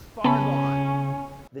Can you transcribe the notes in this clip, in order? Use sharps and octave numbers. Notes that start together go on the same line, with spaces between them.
C#3 B3 C#4 A5 B5